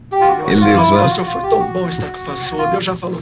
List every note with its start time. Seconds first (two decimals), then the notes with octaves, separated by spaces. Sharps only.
0.12 G4
0.21 F4
0.28 F#4
0.45 F#4
0.61 F4
0.78 E4
0.94 F4
1.10 F#4
1.26 F4
1.43 G4
1.60 F#4
2.46 F#4
2.58 F4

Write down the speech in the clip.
ele olha, ele nosso pastor, foi tão bom estar com o pastor, Deus já falou